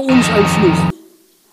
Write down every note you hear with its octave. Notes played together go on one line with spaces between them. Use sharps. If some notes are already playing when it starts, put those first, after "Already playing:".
F2 D#3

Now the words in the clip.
uns ein Fluch.